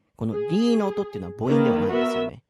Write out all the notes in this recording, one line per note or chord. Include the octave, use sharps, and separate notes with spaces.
G#4
D#3 A#3 A#4 B4
B3 F#4 A#4 E5